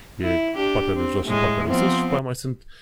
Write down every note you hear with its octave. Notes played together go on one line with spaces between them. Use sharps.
E4
D4 G4
C4
A2 G#3
F3 B3 C4